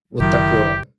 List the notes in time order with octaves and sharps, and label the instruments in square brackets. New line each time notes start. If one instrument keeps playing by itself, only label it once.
[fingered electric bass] F#1 F#3 [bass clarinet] D#3 [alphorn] E4 [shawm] G4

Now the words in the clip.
Вот такое.